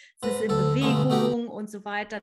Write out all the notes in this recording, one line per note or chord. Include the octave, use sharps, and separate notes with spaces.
G#2 B4
D2 A4
B1 G2 D3 A3 C#4 D#4
A3 D#4 F#4 G4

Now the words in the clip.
es ist in Bewegung Bewegung und so weiter.